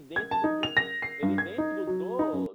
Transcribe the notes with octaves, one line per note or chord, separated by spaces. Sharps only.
G#6
A5
D#4
F7
A#6
C7
G2
G#6
D#4
F#3
D#4
F#2